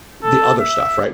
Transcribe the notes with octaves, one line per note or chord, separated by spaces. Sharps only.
A4
E5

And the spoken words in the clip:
the other stuff, right?